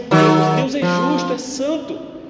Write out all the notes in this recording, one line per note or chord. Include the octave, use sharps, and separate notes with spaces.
D#3 F#3
F3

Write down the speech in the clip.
Deus. Deus é justo, é santo.